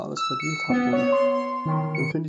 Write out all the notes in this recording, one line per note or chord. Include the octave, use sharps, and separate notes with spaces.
E6
C#7
B3
C#5
C6
C6
D#3
C#7